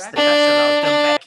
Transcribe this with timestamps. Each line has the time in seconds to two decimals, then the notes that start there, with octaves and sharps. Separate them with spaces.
0.16 D4
0.84 D4